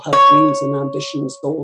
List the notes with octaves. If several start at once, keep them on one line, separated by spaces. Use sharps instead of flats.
C#5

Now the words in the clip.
have dreams and ambitions, all